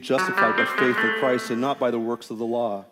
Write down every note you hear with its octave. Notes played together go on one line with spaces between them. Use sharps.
F#3
G3
C4
G#3
A3